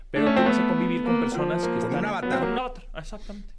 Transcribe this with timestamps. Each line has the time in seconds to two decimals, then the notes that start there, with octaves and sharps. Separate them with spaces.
0.16 A3 D4
0.27 C#4
0.36 C4
0.46 B3
1.05 A#3
1.34 F3
1.63 A#3
2.23 F#3 B3
2.32 C4
2.43 A#3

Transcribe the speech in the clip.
Pero tú vas a convivir con personas que Con están... un en- avatar. Con un avatar, exactamente.